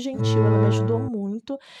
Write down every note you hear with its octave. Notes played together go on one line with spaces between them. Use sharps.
A2